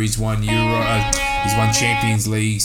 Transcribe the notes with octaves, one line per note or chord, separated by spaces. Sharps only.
D#4
C#4
C#4
C#4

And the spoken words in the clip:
He's won Euro. Uh, he's won Champions Leagues.